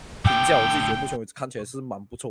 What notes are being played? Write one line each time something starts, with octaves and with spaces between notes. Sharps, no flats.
A2 D3 G5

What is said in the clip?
评价，我自己觉得目前为止看起来是蛮不错。